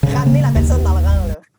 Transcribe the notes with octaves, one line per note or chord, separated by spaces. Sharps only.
C#3
A#3
D#2
G1